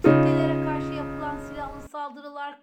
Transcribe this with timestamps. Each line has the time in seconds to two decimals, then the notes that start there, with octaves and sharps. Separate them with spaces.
0.04 C#3 D#4 F4